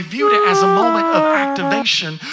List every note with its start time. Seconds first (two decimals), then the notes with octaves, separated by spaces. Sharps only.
0.20 G#4
0.51 G4
0.82 E4
1.14 D#4
1.37 C#4
1.60 C#4